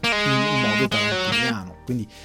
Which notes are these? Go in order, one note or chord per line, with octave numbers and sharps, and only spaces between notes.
A#3
G#3
G#3
F#3
A#3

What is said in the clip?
in modo tarantiniano, quindi